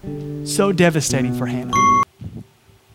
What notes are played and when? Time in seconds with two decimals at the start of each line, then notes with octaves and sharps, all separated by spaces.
0.03 D3 G3
1.10 B2
1.73 G#2 B2 G3 C#6 C7